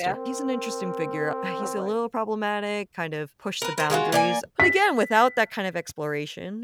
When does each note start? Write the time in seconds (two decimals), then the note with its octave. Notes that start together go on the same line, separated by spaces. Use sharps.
0.12 C4 A#4
3.62 A#4 B4
3.78 A#4 C5
3.90 G#3 A#3 F4 F#4
4.12 A#3 D5 G#5
4.60 B6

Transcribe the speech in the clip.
yeah? He's an interesting figure. Uh, He's a little problematic, kind of push the boundaries. But again, without that kind of exploration,